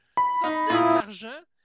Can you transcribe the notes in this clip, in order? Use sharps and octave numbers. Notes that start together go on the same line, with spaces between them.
B5
D#4
A#2 E4 E5 F5 D#6